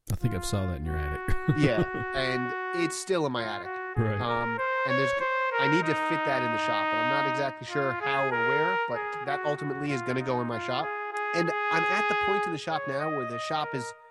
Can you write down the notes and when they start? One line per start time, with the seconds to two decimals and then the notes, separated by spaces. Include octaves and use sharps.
0.22 F4
0.84 F#4
3.33 F4
3.64 F#4
3.95 G#4
4.27 A#4
4.58 C5
4.89 C#5
5.20 C5
5.52 A#4
5.83 D#4
7.70 F4
8.01 G#4
8.32 A#4
8.95 G#4
9.26 F#4
9.57 F#4
9.88 F4
10.20 D#4
10.50 F4
10.82 G#4
11.13 G#4
11.44 G#4
12.69 C#5
13.00 D#5
13.31 D#5
13.62 A#4